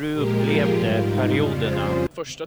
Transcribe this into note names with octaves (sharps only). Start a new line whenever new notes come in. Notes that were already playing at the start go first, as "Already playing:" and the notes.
A#2 F3 G#3 G4 A#4
F4 G#4
G#2 D#3 G3 F4
D#4
F2 C#3 G3 F4
G#4 C5